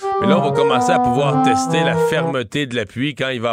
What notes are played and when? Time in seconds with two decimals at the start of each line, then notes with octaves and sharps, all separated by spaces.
0.03 G4
0.21 G3
0.36 C#3
0.54 A#4
0.70 B3
1.15 D3
1.32 C4
1.66 E3
1.94 A#4
2.14 E3